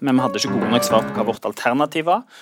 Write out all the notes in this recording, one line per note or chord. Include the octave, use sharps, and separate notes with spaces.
C#5
G2
B1
D5
C#2
G#2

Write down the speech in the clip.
Men vi hadde ikke gode nok svar på hva vårt alternativ var.